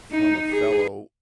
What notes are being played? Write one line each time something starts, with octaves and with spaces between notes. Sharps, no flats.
D#4
G#4